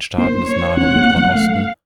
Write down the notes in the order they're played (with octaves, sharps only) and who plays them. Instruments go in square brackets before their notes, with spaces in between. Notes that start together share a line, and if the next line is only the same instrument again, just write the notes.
[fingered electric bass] A#3 [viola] C5
[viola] C#5
[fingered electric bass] C4 [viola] F#5
[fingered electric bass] A#3
F#3
[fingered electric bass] A3 [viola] F5